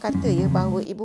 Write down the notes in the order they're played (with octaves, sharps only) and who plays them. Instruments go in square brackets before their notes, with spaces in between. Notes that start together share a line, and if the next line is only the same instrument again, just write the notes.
[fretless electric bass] C#4
[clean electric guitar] F#2
[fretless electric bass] C#3
[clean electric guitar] F2
[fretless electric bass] C#3
[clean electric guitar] F2
[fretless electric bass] G#3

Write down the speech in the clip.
kata ya bahawa ibu